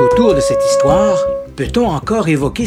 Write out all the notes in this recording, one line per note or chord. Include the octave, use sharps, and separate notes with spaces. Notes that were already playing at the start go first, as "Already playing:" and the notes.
Already playing: B4
C#5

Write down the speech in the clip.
autour de cette histoire, peut-on encore évoquer